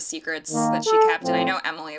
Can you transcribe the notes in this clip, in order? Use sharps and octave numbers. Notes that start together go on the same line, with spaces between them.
D#3 A#3
A4
A2 F3 C4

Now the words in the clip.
secrets that she kept and I know Emily